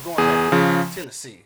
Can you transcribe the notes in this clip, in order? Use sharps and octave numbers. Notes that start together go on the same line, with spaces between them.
E2 G#4
C#3 F3